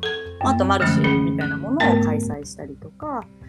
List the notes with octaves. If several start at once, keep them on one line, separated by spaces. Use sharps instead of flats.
A4 G#6
F#2
D3 E3 F3 G#3 A3 C#4
C#4 G#4
F#6
G#2 A3 B3 A#4 G5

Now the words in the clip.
まあ、あとマルシェみたいなものを開催したりとか。